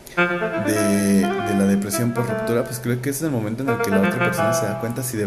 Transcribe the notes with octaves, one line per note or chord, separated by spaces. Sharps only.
F3
F3
A3
E4
D4
E4
F4
G4
F4
E4
A#3
A3
A#3
A#3
A3
F3
F3
E3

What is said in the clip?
de, de la depresión por ruptura, pues creo que es el momento en el que la otra persona se da cuenta si de